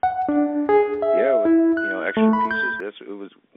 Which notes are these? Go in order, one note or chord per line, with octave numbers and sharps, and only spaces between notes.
F#5
D4
G#4
E5
E4
F#6
A3
B5
G6